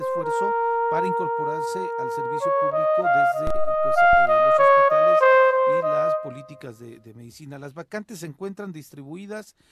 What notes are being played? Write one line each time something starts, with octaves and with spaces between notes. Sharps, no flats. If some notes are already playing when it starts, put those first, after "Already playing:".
Already playing: C5
A#4
C#5
D#5
F5
D#5
D#5
F5
D#5
C#5
D#5
C5
C5
D#5